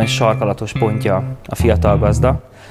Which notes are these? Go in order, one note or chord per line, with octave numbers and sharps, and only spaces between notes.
C3
C3
E2
D2 A#2 D#3 E3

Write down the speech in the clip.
egy sarkalatos pontja a fiatal gazda,